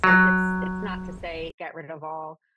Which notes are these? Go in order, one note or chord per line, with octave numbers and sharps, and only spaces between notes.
F#3